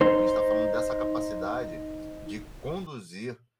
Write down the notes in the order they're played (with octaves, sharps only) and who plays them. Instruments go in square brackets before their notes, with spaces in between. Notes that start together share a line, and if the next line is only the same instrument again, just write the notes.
[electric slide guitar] D#4 C5